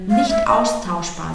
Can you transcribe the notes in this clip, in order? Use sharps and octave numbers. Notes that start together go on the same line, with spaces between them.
F5
E5
D#5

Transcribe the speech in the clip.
nicht austauschbar